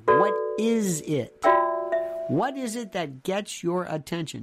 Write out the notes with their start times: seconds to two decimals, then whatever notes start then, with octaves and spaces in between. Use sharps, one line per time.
0.08 F#4 A4 B4 D5
1.44 F4 F#4 D5 E5 G5 E6
1.92 E5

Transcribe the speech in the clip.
What is it? What is it that gets your attention?